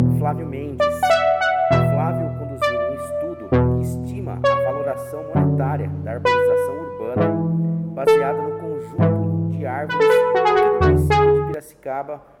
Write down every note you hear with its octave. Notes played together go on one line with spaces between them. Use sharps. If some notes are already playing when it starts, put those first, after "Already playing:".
Already playing: E2 B2
D5
F#5
E5
F#5
E2 B2 E5
D5
E2 B2
C#5
F#2 D3
B4
G#2 E3
A4
G#2 E3
B4
A4
B4
F#4
G#4
F#4
E2 D3 F#4
G#4